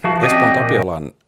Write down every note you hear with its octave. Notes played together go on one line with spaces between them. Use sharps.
E3 F3 F#4
C4 C#4 F#4 G4 D5 D#5
A#2